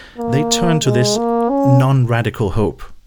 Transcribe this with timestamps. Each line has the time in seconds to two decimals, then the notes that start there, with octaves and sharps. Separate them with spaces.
0.18 A#3
0.84 G#3
1.17 A#3
1.50 C#4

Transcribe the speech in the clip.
They turn to this non radical hope